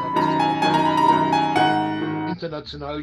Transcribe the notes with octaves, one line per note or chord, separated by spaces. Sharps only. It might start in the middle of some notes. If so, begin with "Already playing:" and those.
Already playing: F#2 D#3 B5
F#2 D#3 A#5
G#5
F#2 D#3 G#5
A#5
B5
A#5
F#2 D#3 A#5
G#5
G#2 D#3 F#5
G#2 D#3